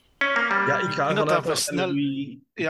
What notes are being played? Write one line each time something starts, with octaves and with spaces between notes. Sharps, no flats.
C#4
A#3
G3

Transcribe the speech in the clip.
Ja, ik ga ervan dat uit dat Emery, Ja.